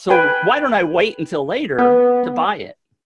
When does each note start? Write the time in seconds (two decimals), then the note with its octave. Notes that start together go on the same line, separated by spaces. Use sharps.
0.10 B4 G5 G#5
1.78 B3